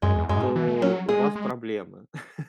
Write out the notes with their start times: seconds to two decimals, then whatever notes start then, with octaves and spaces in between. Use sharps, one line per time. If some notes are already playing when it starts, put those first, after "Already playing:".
0.02 F#2 G#3
0.16 E2
0.29 F#2 G#3
0.37 A2
0.42 G#2
0.56 E3
0.68 A3
0.75 G#3
0.82 F#3 C#4
1.08 G#3 G#4
1.35 G#3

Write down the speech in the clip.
то у вас проблемы.